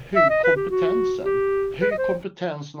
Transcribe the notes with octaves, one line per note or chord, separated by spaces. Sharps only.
E5
D#5
B4
G4
F#4
G4
B4
D#5
C5